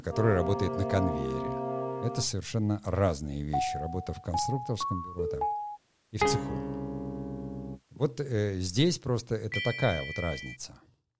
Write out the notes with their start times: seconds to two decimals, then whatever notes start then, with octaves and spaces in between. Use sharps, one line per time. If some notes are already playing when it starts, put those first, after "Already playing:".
0.07 C3 A#3
3.54 F#5
4.34 G#5
4.80 C#6
5.19 A4
5.41 G#5
6.21 C2 C#3 G#4
9.52 B6 D7 G7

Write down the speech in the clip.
который работает на конвейере. Это совершенно разные вещи. Работа в конструкторском бюро там– и в цеху. Вот э, здесь просто это такая вот разница.